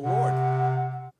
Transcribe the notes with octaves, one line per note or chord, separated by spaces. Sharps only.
C3 F#5